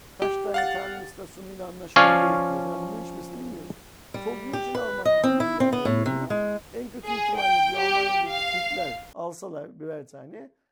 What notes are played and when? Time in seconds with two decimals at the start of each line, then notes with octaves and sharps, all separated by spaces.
0.22 G4
0.54 F5 F#5 A6
1.96 F3 C#4 C#5 D5 F5
4.14 G3
4.53 G4
4.75 B4
5.05 D#5
5.23 C4
5.40 E4
5.60 C4
5.73 B3
5.85 A2
6.06 C3
6.30 G#3
7.06 G#4
7.36 G5
7.78 G4
8.30 F5